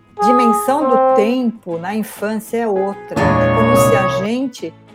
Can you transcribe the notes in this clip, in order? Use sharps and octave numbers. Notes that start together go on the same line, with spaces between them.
G#4
C4
G#4
E2 A#2 G#3 D4 C#5
C2 D#6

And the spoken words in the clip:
dimensão do tempo na infância é outra. É como se a gente